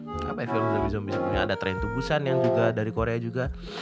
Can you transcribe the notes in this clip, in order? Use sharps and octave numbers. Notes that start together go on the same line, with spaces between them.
D2 G#4
C#4 E4 F#4
D#3 C4 C#4 F4
A#4
C3 F3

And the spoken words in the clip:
apa ya film zombie-zombie sebelumnya? Ada Train to Busan yang juga dari Korea juga.